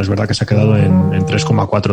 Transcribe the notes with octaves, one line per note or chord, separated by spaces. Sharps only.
B2
C#3
D#3
F#3
D#3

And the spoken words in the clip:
es verdad que se ha quedado en, en 3,4